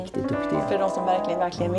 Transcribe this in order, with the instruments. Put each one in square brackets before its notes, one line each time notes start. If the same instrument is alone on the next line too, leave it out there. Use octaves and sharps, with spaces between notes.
[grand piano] C4
C#4
[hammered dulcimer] E3 [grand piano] D4
[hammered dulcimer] G#3 C4 E4
E3
G#3 C4 E4
G#3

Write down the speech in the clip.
riktigt duktiga. För de som verkligen, verkligen ja.